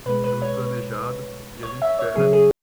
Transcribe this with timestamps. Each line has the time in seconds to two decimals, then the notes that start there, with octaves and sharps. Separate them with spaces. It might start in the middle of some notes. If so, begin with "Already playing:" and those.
0.06 B2 G#3 B4
0.24 B4
0.42 C#5
1.63 C#5
1.82 E5
1.99 C#5
2.15 C#3 F#3 G#4
2.33 G#4